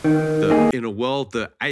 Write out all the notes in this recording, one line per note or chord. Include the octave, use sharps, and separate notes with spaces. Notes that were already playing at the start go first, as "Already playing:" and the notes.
D#3
A#3 D#4 G#4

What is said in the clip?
that in a world that